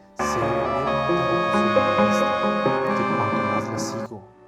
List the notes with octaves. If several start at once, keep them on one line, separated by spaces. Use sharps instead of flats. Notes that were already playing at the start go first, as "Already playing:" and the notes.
D2 C5 D5
C#3 C#5 D#5
D2 D5 E5
D2 C#5 D#5
F3
F3
G#3
C4
G#3
C4
G#3
C3
D#5
G#3 C5 D5
A2
A2
A2
A2